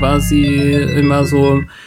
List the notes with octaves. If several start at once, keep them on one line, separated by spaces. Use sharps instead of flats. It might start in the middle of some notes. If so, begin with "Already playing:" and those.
Already playing: G#1 G#2 F3
F2 C3 E3 D5
E5
D5
B4
G#4
F4
G#4